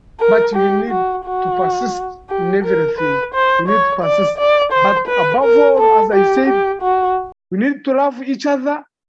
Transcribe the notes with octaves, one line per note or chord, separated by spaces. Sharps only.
A#4
G4
F#4
F#4
G4
A#4
B4
C5
C#5
D5
D5
C5
B4
A#4
A4
G4
G4
F#4